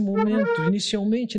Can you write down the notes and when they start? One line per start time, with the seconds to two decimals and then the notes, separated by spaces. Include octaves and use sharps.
0.16 A4
0.23 G#3
0.30 B3
0.37 C#5
0.43 A#4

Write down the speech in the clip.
momento, inicialmente